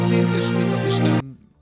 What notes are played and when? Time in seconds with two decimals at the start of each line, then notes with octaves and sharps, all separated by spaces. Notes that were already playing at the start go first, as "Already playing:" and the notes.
Already playing: A#2 F3 A#4
0.11 A#4
0.50 A#2 F3 G4
0.89 D#4